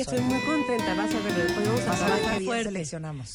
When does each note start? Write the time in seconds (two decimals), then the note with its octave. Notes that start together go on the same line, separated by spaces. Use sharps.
0.17 C3
0.30 B4
0.79 D#4
1.11 F#3
1.29 F4
1.48 F4
1.65 B2
1.77 G3
1.92 F#4
2.08 A4
2.23 F#4